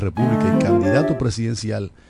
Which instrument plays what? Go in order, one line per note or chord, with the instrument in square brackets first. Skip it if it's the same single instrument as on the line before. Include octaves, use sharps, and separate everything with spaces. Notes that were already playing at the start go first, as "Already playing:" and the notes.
[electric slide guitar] D3 D#5 G#5 [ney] A3
[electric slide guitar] D#3 G3 [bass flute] C4
[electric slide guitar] A#3 [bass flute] F4 [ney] F5
[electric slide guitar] D4 [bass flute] G4 [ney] C#5
[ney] E5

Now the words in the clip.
República y candidato presidencial